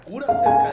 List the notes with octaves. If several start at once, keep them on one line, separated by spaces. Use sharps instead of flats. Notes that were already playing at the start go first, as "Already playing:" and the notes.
F5
G#5